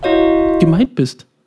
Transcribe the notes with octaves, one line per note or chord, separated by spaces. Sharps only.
E4 F#4 C#5 D#5 F5